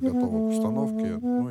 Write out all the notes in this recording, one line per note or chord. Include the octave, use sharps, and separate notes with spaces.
C4
B3
A3
B3